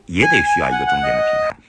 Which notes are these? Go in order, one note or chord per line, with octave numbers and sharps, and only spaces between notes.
G#5
G#5
F#5
F#5
D#5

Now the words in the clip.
也得需要一个中间的平台。